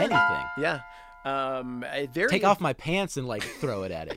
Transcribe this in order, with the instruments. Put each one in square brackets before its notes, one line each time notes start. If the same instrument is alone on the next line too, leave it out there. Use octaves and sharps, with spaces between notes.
[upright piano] F5 A5 B5 F6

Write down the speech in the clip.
anything. yeah. Um, very Take off my pants and like throw it at it.